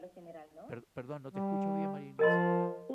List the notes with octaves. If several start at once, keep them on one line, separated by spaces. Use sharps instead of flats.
G3
F3 A#4 D#5 C6